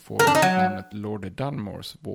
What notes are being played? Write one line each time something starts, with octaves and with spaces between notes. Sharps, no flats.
A#4
D4
D#4
F#3